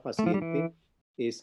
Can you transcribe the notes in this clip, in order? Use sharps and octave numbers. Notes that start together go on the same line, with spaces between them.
A3
F3
G3
E3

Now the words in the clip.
paciente es